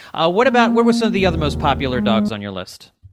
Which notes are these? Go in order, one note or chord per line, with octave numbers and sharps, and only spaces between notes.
A#3
F1 D#2
G#3